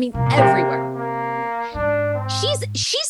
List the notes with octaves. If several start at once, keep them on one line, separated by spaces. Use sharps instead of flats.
C3 A#3
A#2
C3
A#3
G#2 D4
C4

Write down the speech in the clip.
mean, everywhere she's she's